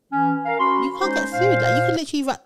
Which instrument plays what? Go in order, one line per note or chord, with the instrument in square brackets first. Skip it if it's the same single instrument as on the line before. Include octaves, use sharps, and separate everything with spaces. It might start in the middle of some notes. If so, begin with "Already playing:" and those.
[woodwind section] E3 C#4
A#4 F5
C#4 F#4 B5 C6
G#3 C#4 D#4 C5
A#2 C5 F5